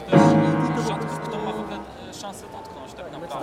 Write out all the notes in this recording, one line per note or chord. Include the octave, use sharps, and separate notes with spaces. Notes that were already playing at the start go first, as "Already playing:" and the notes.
G#2 D#3 E3 A#3 C#4